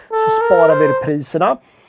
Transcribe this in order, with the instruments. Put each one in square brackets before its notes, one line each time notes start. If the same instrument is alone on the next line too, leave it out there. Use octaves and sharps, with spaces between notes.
[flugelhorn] A4
A#4
C5